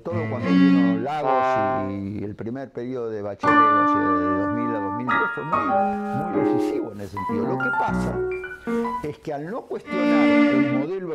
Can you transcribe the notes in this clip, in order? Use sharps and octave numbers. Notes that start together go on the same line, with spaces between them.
A2
F#3 C#4
C3
D4 D5
A#5 D6 D#6 F6 G#6 A#6
D#5 C#6 D#6
G#3 D5 G5
D#4 F4 G4 G#4 C#5
B5
A#3
C3
F6
A5
B1
F#4
D7
F#6
A#3
B5
A#3 D4